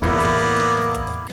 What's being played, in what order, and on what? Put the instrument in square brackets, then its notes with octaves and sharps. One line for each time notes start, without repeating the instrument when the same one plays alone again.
[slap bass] E2 A2 [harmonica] A#3 B3 D5 [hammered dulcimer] E4